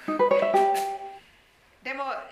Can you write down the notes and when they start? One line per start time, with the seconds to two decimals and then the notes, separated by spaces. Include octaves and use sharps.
0.08 D#4
0.19 B4
0.31 C#5
0.42 E5
0.54 G4